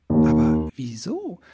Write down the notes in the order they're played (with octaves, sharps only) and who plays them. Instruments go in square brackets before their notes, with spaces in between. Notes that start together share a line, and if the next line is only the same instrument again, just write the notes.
[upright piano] D#2